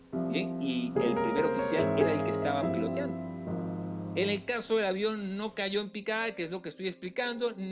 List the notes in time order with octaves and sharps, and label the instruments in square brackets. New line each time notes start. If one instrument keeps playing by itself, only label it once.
[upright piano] C2 C3 F3
[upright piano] C#2 C3 G3 A#3 C#4 [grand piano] G#4
[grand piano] A#4
C5
C#5
[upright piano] G#2 E3 G#3 C4 [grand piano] E5
[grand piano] G#4
E5
[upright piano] G2 F3 C4 E4 [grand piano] E5
[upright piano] G#1 G#2 F3